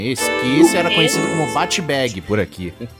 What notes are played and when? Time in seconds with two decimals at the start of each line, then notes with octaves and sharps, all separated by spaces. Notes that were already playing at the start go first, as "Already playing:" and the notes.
0.17 A#3 D#4 G4 A4 B4 D5
0.64 F3 A3 C4 E4 A4
1.12 E3 G#3 C#4 F#4 B4
1.59 F4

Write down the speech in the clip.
É esse? Que esse era conhecido Esse- como bat-bag por aqui.